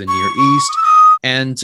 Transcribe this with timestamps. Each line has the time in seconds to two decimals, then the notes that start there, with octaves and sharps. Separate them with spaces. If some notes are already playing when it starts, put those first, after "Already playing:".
0.08 C#6
0.38 C#6
0.69 D#6
0.76 E6
0.83 D#6